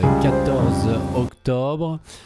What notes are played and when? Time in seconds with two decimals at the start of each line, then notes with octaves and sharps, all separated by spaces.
0.03 C#2 C#3 G3 G#4
0.31 C5
0.58 F2 C#3 G3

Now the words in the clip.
14 euh, octobre.